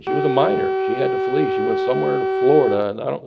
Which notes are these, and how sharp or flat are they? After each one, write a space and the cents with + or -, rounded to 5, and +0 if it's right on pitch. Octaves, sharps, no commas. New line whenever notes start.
G4 -45